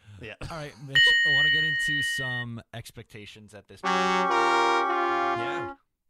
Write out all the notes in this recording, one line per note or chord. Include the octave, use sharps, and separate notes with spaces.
A#6 F#7
F#3 C#4 G4 C#6
F4 A#4
F4
C#4